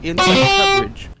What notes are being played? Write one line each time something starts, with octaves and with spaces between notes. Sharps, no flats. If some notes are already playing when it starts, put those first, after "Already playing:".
F#4
F#3
C4
G4